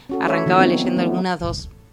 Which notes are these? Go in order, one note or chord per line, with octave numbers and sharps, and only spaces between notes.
C#4 F#4 A4
A3 E4 A4 C#5 E5
D#3 F3 F#3 A#3
B3 C4 D#4
B3
A3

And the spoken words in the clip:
arrancaba leyendo algunas dos